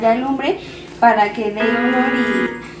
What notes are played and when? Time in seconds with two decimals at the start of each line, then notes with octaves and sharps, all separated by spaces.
1.60 A#3 B3 G#4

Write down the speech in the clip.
de alumbre para que dé olor y